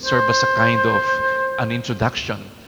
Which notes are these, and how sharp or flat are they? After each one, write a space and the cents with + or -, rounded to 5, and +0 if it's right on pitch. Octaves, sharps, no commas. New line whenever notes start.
C5 +15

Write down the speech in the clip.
serve as a kind of an introduction.